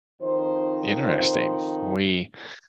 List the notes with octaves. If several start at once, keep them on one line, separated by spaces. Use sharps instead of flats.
F2 D#3 C5
C5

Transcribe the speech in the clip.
Interesting. We